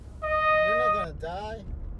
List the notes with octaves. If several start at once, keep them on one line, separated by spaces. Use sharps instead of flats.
D#5